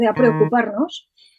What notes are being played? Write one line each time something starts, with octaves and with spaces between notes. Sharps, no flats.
D#3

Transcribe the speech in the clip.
de a preocuparnos,